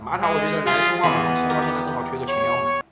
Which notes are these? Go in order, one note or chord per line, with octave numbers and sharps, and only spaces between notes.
G#3
G3 F4 G#4
E2 B3 G#5 B5
G4 A#4
C#5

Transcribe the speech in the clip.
马塔我觉得来申花蛮好，申花现在正好缺个前腰嘛，